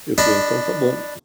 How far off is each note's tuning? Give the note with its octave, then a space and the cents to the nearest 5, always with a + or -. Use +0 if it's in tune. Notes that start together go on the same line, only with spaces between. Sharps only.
D4 +0 D#5 -25 B5 +0